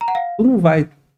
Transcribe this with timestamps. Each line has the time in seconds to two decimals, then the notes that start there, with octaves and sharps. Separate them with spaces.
0.01 A#5
0.08 F#5
0.15 F5